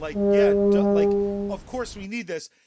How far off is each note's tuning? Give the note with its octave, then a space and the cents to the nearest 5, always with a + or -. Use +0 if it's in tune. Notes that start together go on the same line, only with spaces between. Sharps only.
G3 +45